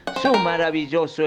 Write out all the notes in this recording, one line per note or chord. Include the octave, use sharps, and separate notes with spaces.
F#5
C5
G5
A#4